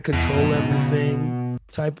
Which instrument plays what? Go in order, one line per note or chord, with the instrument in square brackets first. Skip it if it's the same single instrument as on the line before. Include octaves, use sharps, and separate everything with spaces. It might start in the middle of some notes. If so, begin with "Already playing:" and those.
[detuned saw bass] E2 [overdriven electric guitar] B2
[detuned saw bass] F#2
G#2
C#3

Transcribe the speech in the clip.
control everything type